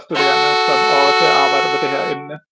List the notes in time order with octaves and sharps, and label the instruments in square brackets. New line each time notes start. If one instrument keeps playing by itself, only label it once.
[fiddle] F#4 [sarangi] A4